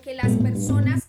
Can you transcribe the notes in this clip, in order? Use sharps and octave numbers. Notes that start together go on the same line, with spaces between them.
A#2 G3 A3 B3
A2
G2
G#2 C4
B2